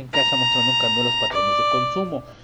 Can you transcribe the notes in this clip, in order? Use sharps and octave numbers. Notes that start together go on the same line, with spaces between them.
A#5
D5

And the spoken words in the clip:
en casa mostrando un cambio en los patrones de consumo.